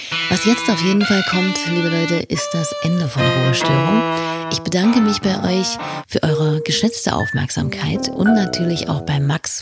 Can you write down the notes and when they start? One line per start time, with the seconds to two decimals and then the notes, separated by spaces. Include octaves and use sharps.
0.12 E3
1.01 F5 F#5
1.33 D4
2.35 D5
3.17 F3 D#5
3.60 E3
4.83 A#3 C4 D4 D#4 B4
4.97 G2 A4
5.22 D2 G2
5.47 A#3
5.79 D3 F3 B3 C4 D4 D#4
6.28 A#4
7.20 A6
7.58 G3
7.95 D#1 C4
8.26 B1 E5 F#5 F#6
8.75 E2